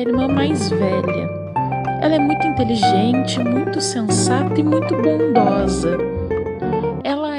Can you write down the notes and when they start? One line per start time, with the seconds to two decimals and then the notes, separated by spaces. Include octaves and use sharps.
0.06 A#4
0.13 C5
0.21 D5
0.29 G2 D#3 F#3 D#5
0.39 A4
0.50 G4
0.61 G4
0.71 A4
0.82 C5
0.92 C5
1.04 C5
1.08 D5
1.56 C2 C3 G3 A5
1.72 G5
1.87 G5
2.19 G5
2.30 G5
2.40 G5
2.82 A2 F#3 A#3 D#4 F#5
3.14 D#5
3.40 D#5
3.46 D5
3.56 G4
3.67 G4
3.78 G4
4.09 A2 F#3 A#3 D#4 F#4
4.18 G4
4.26 F#4
4.41 F#4
4.51 A4
4.72 C5
4.82 D5
4.93 C5
4.99 A4
5.03 A#4
5.20 A#4
5.35 C2 C3 F#3 C4 D#4 F#5
5.46 F#5
5.52 D#5
5.67 G4
5.83 G4
5.92 C5
5.99 A#4
6.31 A4
6.46 A4
6.62 D#2 D3 F#3 A#3 F#4
6.73 A4
6.83 A#4